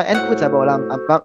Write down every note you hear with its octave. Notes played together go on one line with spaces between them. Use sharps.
A2 F#4 A4 C5 F#5